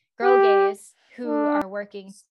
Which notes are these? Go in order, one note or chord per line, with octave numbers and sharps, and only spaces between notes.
G4
D4